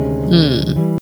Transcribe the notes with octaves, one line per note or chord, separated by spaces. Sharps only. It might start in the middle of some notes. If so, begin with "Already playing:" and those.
Already playing: D2 C3 D#3 G#3 C#4
E3 G3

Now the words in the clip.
嗯，